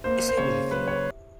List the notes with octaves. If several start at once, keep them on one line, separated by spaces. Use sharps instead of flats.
A#3 C5
C5
C#3 C#5
F#3 B4
C#5